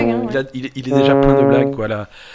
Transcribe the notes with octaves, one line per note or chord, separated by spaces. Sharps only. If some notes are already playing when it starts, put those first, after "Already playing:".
Already playing: A#2
C#3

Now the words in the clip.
blagues, hein, il, a- il est- il est déjà plein de blagues, quoi. La,